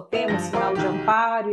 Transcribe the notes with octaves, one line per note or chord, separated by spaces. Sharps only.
B3 E4 F7
G2 F3 A#6
A#1 A#4 F5 D6
B1 D#3 G4